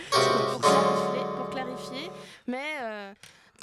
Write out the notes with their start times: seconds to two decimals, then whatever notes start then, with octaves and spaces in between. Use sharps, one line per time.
0.12 C#2 C3 F#4 G4 A#4 C#5
0.63 D3 F#3 G#3 C#4 F4